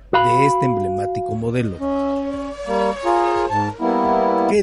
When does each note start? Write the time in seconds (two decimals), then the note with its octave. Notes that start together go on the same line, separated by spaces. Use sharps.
0.13 F#4 F5 B5
1.80 C#4
2.67 G3 A#3
3.05 F4 G#4 A#4
3.49 G#2 A5
3.81 G3 A#3 B3 E4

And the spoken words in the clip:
de este emblemático modelo. ¿Qué